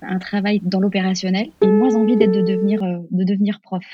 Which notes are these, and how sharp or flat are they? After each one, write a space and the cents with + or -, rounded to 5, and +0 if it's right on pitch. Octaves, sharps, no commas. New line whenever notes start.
A4 -40
A4 +0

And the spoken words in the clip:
un travail dans l'opérationnel et moins envie d'être de devenir de devenir prof.